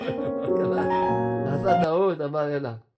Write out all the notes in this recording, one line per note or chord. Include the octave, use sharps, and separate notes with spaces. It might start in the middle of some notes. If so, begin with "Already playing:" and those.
Already playing: A#3 C4
C#4
F#3
C#4 G#5
A#5
G#5
A#2
F#3
F3 F5